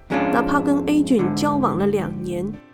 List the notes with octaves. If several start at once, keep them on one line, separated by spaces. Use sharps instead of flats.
F2 G#2 G#3 C#4 D4 F4
G#2 D3